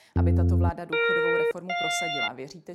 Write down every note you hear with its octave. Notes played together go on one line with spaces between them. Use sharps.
F2
A#4
F5